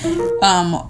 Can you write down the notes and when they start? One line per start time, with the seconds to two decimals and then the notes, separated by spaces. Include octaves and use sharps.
0.04 E4
0.11 F4
0.19 A#4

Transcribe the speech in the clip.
um,